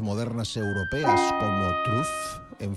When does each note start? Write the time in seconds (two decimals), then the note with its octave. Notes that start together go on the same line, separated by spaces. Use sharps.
0.61 G6
1.04 C#4 F4 D#5 F#5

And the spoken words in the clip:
modernas europeas como truffe en